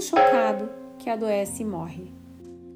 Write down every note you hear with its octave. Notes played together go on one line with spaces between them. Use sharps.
G#4 C5 C#5 F5 G5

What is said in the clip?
chocado que adoece e morre.